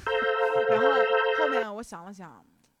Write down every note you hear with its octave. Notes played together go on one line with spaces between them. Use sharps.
A4 C5 F5 A#5 E6 G6